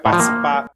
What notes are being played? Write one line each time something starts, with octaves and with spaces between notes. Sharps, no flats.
A2
F3
A#3